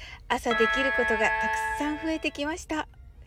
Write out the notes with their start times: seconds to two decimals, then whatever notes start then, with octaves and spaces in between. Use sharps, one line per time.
0.51 A3 E5 G#6